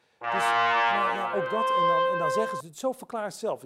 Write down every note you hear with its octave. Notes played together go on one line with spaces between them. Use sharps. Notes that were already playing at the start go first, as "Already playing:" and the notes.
A#2
C5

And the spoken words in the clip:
Dus, maar ja, ook dat. En dan, en dan zeggen ze, het zo verklaart het zelf.